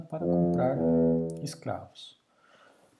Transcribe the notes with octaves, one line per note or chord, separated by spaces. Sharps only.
F2
E2